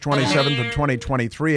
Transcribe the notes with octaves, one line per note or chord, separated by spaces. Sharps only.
G#3
D#3
F#2
F#3
A#3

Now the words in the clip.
27th of 2023